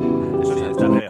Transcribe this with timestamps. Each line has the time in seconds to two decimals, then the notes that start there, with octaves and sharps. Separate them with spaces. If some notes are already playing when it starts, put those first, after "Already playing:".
Already playing: C#3 E3 G3 B3 E4 F#4
0.34 G4
0.78 C3 E3 G#3 C4 D#4 C5